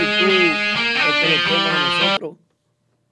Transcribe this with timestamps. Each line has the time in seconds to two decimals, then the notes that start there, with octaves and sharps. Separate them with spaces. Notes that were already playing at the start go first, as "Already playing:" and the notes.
Already playing: G#3
0.29 G#3
0.76 A#3
0.95 C4
1.00 D4
1.24 F3
1.47 G3
1.70 F3
2.01 G3